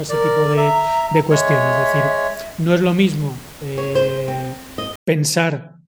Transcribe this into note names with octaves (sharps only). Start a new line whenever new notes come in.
A#4 D5
E5 A#5
G#3 C#5 E5
C#5
C5
C4
D#5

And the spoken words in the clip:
Ese tipo de, cuestiones. Es decir, no es lo mismo. Eh, pensar